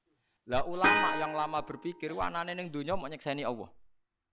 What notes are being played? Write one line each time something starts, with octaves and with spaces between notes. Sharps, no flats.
D#4 G#4 B4 D#5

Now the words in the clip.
Lah ulama yang lama berpikir wah anane ning donya mau nyekseni Allah.